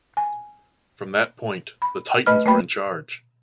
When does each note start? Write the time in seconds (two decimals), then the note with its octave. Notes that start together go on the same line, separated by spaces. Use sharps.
0.17 G#5
1.82 B5
2.26 A3 B4 D#5 B5 F6
2.46 A3 A#3 B4 G5 B5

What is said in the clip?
From that point, the Titans were in charge,